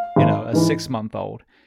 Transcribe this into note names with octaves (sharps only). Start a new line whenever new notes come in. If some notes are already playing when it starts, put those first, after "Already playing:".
Already playing: F5
G#1
G#2 E3